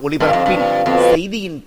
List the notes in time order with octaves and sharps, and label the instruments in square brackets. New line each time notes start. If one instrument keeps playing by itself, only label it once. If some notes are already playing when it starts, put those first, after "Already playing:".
[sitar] G2 [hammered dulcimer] D3 F3 C4 D#4
[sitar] F2
G2
[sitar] F2 [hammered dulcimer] B2 B3 F4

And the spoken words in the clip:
ஒலிபரப்பின் செய்தியின்